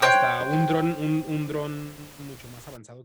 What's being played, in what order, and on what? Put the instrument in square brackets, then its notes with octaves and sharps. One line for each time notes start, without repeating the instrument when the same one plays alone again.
[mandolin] C5 C#5 G5 F#6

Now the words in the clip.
hasta un dron, un, un dron mucho más avanzado